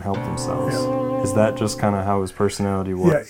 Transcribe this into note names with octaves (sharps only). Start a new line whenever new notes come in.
D2 B2 C4